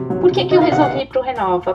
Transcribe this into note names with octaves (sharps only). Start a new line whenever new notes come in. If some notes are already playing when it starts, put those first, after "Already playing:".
Already playing: C3 F#3
F#3
C3
D#3 D#5
F5
C3 F#5
F#5